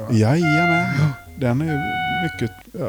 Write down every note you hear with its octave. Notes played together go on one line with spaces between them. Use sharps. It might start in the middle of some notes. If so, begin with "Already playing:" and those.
Already playing: G2
F#2 F5
E2
F2
F2
E2 F#5
F2
F#2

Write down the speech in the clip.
Va? Jajamän. Den är mycket,